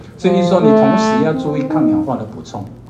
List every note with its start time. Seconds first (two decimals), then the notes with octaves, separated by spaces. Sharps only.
0.24 F3
0.61 A3
1.33 C4
1.70 D#4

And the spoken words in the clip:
所以说，你同时要注意抗氧化的补充。